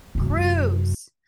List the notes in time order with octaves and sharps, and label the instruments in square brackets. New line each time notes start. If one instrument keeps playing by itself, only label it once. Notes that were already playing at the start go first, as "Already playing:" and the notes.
[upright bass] F#2 C3